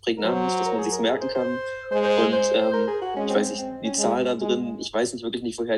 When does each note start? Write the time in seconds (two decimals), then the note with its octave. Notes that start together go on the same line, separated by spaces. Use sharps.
0.17 A#4
0.24 F#3 C5
0.66 A#4
0.78 G#4
0.92 A#4
1.07 G#4
1.21 C5
1.35 C5
1.91 G#3 C5
2.05 C5
2.32 C5
2.74 A#4
2.87 G#4
3.02 F#4
3.16 G#3 C#4
3.30 C4
3.58 C4
3.85 C#4
3.98 G#3
4.41 G#3